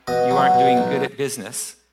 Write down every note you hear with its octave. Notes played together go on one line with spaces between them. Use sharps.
B2 D#5
F#3
B2
B1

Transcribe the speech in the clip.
you aren't doing good at business